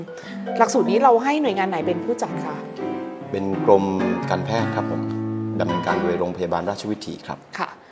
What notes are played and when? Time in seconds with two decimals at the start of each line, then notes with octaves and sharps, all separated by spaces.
0.08 B4
0.26 G3 B3
0.46 A#4 C5 D#5 F5 F#5
0.61 G#4
0.74 A#3 C#4 B5
0.86 C#5 D#5
1.45 G3 D4 F4 D5
1.81 A3 B3 D#4 E4
2.28 D3 D#3 G3 A3 C4
2.78 G3 C4 D#4 E4 F#4 G4
3.21 C#3
3.52 B2 D#3 E3 C4 D#4 F#4
4.00 A#3 F#4 G#4 D5 G#5
4.22 C#3
4.58 A2 C#4
5.69 F2 B3 B5
5.87 G3 F#4 G4 B4 F5 G5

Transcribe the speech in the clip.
หลักสูตรนี้เราให้หน่วยงานไหนเป็นผู้จัดคะเป็นกรมการแพทย์ครับผมดำเนินการโดยโรงพยาบาลราชวิถีครับค่ะ